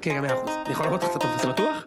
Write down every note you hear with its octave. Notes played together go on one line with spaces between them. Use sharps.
G#3
C4
D#4
D#4
C3
F3
D#4
C3
D#4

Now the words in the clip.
כן, מאה אחוז. אני יכול לראות לך את הטופס. אתה בטוח?